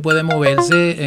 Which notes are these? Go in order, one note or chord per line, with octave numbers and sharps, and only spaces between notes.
F6
F5
C#5
F4
F6